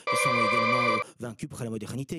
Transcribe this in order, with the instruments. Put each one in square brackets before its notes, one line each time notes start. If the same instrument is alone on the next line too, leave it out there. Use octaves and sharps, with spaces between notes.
[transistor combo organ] B4 C5 D5 D6